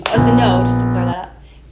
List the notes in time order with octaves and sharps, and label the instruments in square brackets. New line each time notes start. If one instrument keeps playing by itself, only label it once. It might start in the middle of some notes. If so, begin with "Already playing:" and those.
[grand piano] A#1 B3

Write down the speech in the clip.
oh, it's a no. Just to clear that up.